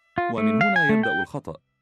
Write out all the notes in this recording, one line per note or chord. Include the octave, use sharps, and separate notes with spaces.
F4
A3
F5
G#5
A3
G5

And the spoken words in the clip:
ومن هنا يبدأ الخطأ